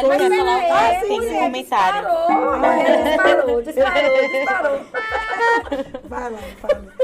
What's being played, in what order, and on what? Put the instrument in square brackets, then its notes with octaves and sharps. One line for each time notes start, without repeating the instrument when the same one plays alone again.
[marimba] F#4
[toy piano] D#4 G5 A5
B4
C5 E5 F5 G5 A#5 B5
D4 E4 D#5 E5
E5
F4 A#4 C#5 F5
[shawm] C6
A4
[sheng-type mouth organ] A#4